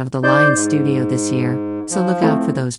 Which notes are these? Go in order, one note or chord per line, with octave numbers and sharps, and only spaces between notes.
D#4 C5 D5 G6
G#2
F3
A3 C4 E4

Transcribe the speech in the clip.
of the Line studio this year, so look out for those